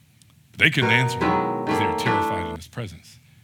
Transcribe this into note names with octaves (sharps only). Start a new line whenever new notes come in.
B2 A#4
D#3 F#3 G#3 E4
D#3 A3 A#3
E3 A3 D4